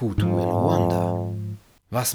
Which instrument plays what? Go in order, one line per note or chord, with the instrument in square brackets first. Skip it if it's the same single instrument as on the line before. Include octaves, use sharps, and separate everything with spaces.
[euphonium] F2 [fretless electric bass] G#2 F3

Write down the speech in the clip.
Hutu in Ruanda. Was